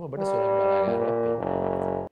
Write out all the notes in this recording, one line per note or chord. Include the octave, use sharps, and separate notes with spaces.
G3
A#2
F#1